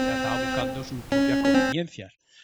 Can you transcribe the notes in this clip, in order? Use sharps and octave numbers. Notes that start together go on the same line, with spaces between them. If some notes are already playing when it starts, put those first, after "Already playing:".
Already playing: C4
C#4
C#4
C4